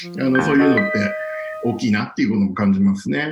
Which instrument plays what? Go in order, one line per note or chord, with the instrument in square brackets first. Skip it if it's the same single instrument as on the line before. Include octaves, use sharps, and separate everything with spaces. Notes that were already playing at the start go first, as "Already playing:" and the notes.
[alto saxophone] F3
[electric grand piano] D#2 G6
[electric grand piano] F#4 A4 [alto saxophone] D#5
[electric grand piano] B6